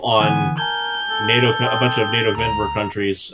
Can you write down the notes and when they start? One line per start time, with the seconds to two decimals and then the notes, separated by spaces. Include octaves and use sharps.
0.20 D3 E3 B3 G#5
0.57 A#4 G#5 A5 G6 G#6
1.09 A4
1.63 G5 C6 D#6
2.37 D2 A#5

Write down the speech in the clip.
on NATO, a bunch of NATO member countries,